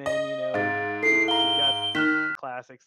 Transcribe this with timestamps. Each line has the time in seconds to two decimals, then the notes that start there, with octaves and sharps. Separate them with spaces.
0.06 D#5
0.54 G#2 F5 A6
1.03 E4 A4 C7
1.28 F5 A#5 G7
1.95 D#3 F6 F#6 B6